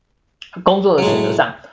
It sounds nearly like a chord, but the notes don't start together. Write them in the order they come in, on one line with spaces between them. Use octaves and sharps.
F#3 G#3 A2